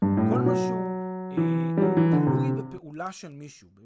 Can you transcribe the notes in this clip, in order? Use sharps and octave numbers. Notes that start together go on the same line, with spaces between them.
G2
A2
B2
F#3
E3
G3
F#3
E3
D3
C3